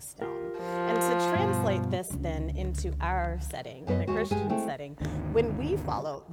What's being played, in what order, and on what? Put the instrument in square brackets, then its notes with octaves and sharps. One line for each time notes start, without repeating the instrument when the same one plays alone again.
[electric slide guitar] F4 G4 A#4
[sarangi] F3
[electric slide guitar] G2 B2
[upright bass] C#2 D3
[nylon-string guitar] F#2 B3 B4 D#5
D#2 G#3 F#4
G2 G#3 G4 G#4 G#5
G#3 A3 C4 E4 G#4 G5
[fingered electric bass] G1 D2 D3 D#3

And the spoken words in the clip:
stone. And to translate this then into our setting, in a Christian setting, when we follow